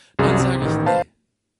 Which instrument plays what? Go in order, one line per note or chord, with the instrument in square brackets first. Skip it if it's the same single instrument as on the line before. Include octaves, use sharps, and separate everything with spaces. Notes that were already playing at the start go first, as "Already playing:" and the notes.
[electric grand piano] C2 F#2 G#4
C3
A1 D#3
B4 C5 F5 A5